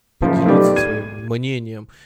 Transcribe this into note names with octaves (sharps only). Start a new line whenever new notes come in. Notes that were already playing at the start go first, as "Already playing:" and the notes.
F#1 C#3 F3
B1 A3 B3 G4 D5
G#6 D#7